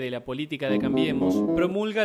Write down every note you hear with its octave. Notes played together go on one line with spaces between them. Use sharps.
G#2
F#1
C3
F1
F#2
G#2
E3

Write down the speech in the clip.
de la política de Cambiemos, promulga